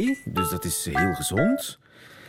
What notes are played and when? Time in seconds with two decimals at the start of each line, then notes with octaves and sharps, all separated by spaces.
0.07 B6
0.36 A4 A5 E6 F7
0.95 F#5 D6 G6 G#6 B6
1.37 D5 E5 F6 B6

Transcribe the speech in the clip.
dus dat is heel gezond.